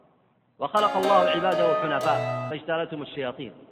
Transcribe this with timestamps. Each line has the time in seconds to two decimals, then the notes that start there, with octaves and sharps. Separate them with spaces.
0.77 C#4 F4
1.03 C4 D#4 A#4 C#5
1.52 F#3 A3 D#4
2.01 B2 E5